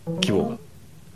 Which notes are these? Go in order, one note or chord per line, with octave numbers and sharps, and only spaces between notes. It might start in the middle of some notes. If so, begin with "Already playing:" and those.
E3
F#3
G#3
A#3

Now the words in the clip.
規模が。